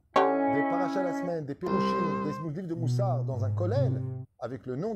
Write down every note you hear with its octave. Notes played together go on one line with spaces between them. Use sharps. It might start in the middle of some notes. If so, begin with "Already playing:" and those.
D3 C#4 E4 G4 C#5 D#5 G#5
C2 C5
B2
G#2
C3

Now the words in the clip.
des Parashah la des Pirushim, des livres de Moussar dans un kollel, avec le nom